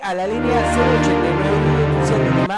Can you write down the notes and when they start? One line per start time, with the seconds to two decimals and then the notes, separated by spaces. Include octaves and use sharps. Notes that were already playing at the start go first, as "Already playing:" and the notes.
0.19 D#2 D#3 A#3 D4 F4
0.99 D#2 D3 G3
1.78 C3 F3 C4 D#4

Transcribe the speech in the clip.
a la línea 089 de denuncia anónima